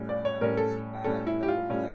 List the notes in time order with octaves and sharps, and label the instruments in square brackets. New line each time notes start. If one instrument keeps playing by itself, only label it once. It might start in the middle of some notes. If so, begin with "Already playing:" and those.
Already playing: [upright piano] A2 G3 C#4
D5
C#5
A2 G3 C#4 A#4
A4
A2 G3 C#4 A4
E4
G4
F4
A2 G3 C#4